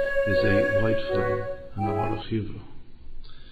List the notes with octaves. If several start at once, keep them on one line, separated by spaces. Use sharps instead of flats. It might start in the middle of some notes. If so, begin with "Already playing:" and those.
Already playing: C#5
F#4 B4
F#4 B4
E4 G#4 C#5 G5
G#5